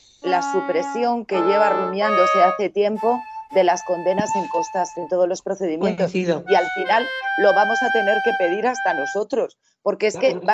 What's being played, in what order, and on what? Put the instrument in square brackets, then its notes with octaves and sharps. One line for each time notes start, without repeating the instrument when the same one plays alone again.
[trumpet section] C#4
G#3 D4 A4
C#5 D#5
[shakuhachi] A5
A5
[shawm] F#5
C5
G5
G5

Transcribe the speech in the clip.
La supresión que lleva rumiándose hace tiempo de las condenas en costas en todos los procedimientos. Y al final lo vamos a tener que pedir hasta nosotros, porque es que va